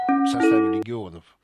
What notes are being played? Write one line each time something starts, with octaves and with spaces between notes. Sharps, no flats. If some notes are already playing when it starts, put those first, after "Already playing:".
Already playing: F#5
C#4
E4 A4